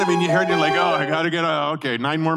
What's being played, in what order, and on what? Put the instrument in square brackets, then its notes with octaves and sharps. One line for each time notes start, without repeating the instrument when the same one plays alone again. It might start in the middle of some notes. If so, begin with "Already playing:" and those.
Already playing: [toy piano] F4 [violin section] G#5
[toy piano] G4
E5
[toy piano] G4 [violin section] G5
[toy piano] G4
C#5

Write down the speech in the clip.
I mean, you hear it, you're like, oh, I gotta get a, okay, nine more